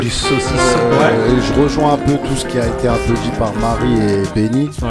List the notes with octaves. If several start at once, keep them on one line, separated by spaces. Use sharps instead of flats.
F2 G4
C3
F4
F2
G1 D#4
C3
C#4
G1
A#3
F4
F4
C3
F3
C3
G#2 G4
D#3
G#3
G#2 G#4
D#3
G#3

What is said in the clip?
Du saucisson. Euh, et je rejoins un peu tout ce qui a été un peu dit par Marie et Benny.